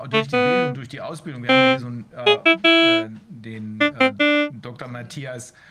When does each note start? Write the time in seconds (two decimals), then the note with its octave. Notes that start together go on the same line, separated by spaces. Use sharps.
0.14 A3
0.33 B3
1.49 C4
2.27 G#4
2.46 E4
2.65 E4
3.81 D4
4.00 C4
4.20 D4